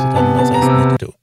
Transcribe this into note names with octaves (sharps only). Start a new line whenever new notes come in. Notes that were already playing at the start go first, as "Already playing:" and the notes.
Already playing: C3 G#5
B3 A5
B3 A5
A#5
C3
E6